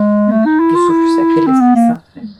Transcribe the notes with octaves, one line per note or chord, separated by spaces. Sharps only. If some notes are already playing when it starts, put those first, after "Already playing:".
Already playing: G#3
A3
D#4
E4
F4
E4
C4
B3
A#3